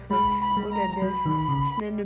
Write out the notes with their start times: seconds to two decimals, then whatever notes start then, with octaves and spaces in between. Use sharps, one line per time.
0.11 G#3 B5
0.42 B5
0.57 G#3
0.72 A#5
1.02 F#3 B5
1.26 D#3
1.48 C#3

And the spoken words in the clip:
Song. Oder der schnelle